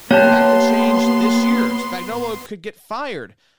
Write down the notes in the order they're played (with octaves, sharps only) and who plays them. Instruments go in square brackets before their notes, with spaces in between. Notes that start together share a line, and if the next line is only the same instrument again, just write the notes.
[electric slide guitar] A#3 G4 A5 [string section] B3 C6 [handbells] C#5